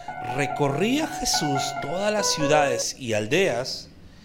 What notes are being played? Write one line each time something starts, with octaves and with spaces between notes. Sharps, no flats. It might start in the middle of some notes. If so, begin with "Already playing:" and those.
Already playing: F5
F#5
F#5
F5
F5
F#5
F#5
F5
F5
B4
C#5
C#5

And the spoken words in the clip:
recorría Jesús todas las ciudades y aldeas,